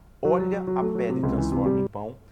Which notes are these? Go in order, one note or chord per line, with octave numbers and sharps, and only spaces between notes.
F#3
F#3
F#3
F#3
A3
F#3
C3
C#2
E3
C3
G3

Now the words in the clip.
olha a pedra e transforma em pão.